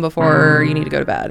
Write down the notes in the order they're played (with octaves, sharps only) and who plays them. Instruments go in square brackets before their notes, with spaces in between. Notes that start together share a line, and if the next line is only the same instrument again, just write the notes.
[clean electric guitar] C3 D#3 G#3 C#4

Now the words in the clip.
before you need to go to bed.